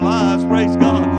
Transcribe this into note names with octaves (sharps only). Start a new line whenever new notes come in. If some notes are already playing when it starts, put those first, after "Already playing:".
Already playing: F2 F3
F2
F2
F#2